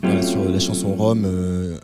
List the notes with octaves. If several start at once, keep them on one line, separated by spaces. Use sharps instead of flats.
F#3 A3 C4 C#4 F4 G4